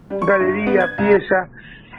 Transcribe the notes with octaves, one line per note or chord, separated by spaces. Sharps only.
G3
C#6
G1
B3
G#6
C2